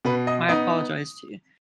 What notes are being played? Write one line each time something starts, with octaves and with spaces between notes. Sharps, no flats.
B2 B4
D#5
B3 D#4 D#5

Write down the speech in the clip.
I apologize to you.